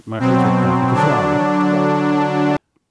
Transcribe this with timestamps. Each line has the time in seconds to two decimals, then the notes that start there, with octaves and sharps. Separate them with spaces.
0.19 B2 F#3 C4
0.94 D3 F#3 D4